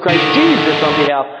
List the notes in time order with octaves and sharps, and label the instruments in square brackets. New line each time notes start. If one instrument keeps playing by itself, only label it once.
[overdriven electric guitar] D3 D#3